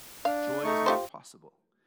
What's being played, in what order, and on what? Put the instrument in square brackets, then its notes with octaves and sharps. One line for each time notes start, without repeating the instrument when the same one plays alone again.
[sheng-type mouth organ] D4 [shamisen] F5
[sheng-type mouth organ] A3 D#4 C#6
[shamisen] F4 G4 C5